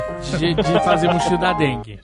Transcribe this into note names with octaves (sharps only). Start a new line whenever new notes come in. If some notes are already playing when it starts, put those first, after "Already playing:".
Already playing: C5 D#5
F3
C4
D#2
D#4 C#5 F5
G#2 D#5 G5
D#5 G5
G3 F5 G#5
A#3 G5 A#5
D#4
G#5 C6
G#2